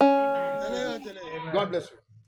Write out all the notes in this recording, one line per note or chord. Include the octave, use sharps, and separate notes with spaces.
C#4